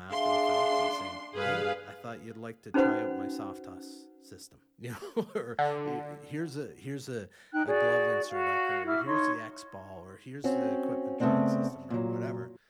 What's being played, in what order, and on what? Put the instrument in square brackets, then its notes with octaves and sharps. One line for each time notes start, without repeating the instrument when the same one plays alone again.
[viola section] D4 C6 [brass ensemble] G#4 E5 F5
[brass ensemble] G2 [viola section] G#4 B4 F5
[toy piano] C#4 D#4 F#4 B4 C5 F#5
[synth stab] D3
[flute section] D#4 G5 F#6
F#4 G#4 D5
F#4 F5
E4 E5 D6 F6
D#4 C#5 C6 C#6
[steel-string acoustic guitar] C4 C#4 F#4
C#3 A3 B3 C4 D4
A#2 F#3